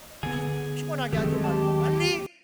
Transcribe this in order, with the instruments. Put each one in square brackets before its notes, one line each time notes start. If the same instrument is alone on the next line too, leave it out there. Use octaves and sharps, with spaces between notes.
[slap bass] D3 B3 [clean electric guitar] G#4
[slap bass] D#3 F#3 C4 [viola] G#3 A3 [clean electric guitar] G4 A4
[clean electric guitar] D#2 A5 [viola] G4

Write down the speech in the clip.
피, 피곤하게 하지 말고 빨리